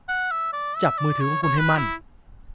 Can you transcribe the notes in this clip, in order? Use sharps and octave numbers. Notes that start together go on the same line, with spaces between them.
F#5
E5
D5
E5
D5
C#5
C#5
B4
E4